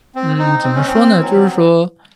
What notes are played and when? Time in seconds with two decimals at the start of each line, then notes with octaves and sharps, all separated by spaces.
0.15 C4
0.39 D#4
0.63 C4
0.75 C#4
0.87 C4
1.18 E3
1.22 F#3